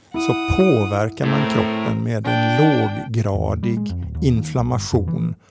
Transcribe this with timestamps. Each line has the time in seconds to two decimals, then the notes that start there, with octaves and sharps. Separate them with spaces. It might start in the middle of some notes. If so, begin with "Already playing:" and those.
0.14 E4 F#5 D#6
1.25 A2 C4 A#4
2.24 D4 G5
3.35 E2
3.63 G3
3.77 G#3
3.89 F2
4.02 D1
4.15 D#2
4.37 D#2
4.57 B1
4.71 G1
4.92 F2
5.08 E3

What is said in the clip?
så påverkar man kroppen med en låggradig inflammation